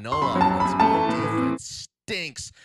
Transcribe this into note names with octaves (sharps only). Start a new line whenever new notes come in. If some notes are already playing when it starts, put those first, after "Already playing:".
C6
F#2 B5
F#3
A5
F#2
B5
F#2
A3 A5
E3
A2
E3
C4